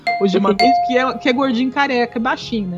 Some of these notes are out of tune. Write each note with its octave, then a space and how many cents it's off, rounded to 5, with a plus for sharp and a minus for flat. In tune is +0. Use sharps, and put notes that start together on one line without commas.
F5 +0
F5 +15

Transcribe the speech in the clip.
hoje uma vez, que é, que é gordinho careca, baixinho, né?